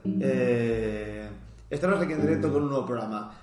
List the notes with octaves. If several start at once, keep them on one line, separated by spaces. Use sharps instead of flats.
A2 F#3 G3 D#4
A1
G2 D3 G#3 C#4 D#4 G4